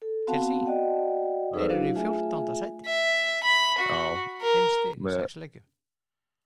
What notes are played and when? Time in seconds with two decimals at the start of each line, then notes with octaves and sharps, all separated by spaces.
0.02 A4
0.27 B3 C4 F#4 F5 F#5 A5
0.65 F#4 D5 D#5 F#5 G5
1.54 D#4 G#4 A4 B4 C5
1.69 F#3 D4 E4 F#4 F5
1.95 A3 F4 G#4 E5 G#5
2.86 E5
3.43 B5
3.79 F#4
4.42 A#4